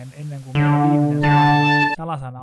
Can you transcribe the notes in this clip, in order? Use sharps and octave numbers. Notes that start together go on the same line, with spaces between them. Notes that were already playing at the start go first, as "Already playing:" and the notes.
D3
D3 A5